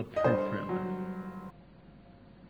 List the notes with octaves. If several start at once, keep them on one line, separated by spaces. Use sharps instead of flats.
D#5
G2 C5
F#3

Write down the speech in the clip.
appropriately